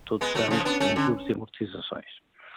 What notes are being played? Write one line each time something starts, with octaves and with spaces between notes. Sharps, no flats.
G#3 B3
F#3 A3
D3
C#3 F3
B3 D4
A3 C#4
D3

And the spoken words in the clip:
todos os anos em juros e amortizações.